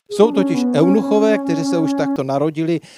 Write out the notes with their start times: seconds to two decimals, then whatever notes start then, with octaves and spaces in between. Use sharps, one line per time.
0.10 G#4
0.23 D4
0.33 C#4
0.54 B3
0.78 C#4
0.96 D4
1.01 C#4